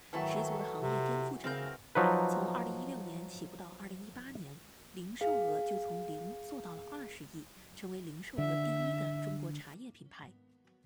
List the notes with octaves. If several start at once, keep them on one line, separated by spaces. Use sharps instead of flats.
D#3 E3 F#3 A3 E4 A4
C3
C#3 C4 A#4 G6
F3 F#3 D#4 B4
G#4 F5
D3 E5